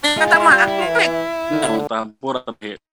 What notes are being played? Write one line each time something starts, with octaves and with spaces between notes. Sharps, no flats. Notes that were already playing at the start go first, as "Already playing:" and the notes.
G#3 F4
F4
E4
G3 F4
E4
E3
D3